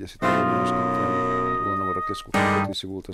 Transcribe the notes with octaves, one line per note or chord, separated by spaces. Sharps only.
B1 A2 A3 C4 F4 D#5
F#2
G2 D3 D#3 G3 G#3 D#4